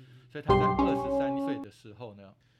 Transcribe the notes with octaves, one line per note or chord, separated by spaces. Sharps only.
B1 G2 G4 C6
C#4